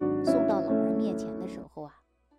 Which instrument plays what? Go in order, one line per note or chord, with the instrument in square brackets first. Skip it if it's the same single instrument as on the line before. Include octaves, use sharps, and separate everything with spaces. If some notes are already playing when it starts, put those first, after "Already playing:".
Already playing: [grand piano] G#1 G#2 F#3 D4 F#4
C#4 E4
A3 C#4